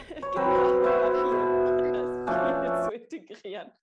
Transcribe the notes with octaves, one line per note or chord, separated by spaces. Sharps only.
C#5
F#3 C4 B4
B3 E4 F#4 C5
B2
F3 A3 C#4 D4